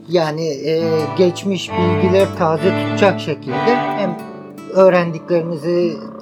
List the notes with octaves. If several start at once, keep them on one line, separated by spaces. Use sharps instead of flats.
A2 E3 B3 G4
G2 D3 A3
A2 A3 D4 A4 E5
D3 B3 G4 E5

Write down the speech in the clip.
Yani e, geçmiş bilgiler taze tutacak şekilde hem öğrendiklerimizi